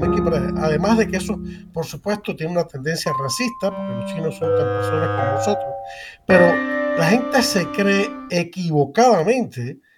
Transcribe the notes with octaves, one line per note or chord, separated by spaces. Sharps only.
C#2 F#2 F3 G#3 F4 D#6
C6
G3
G#2 B4
C#5 F5 G5
C4 D4 D5 A6 A#6